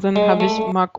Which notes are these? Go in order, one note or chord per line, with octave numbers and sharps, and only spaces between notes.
G#3
A3